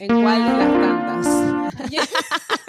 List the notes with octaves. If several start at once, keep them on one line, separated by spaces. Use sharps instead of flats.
A#3
C4
D4
F4
D4